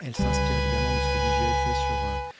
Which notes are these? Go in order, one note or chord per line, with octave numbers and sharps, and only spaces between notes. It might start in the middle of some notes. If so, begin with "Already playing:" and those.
C#2 D3 G3 B4 G#5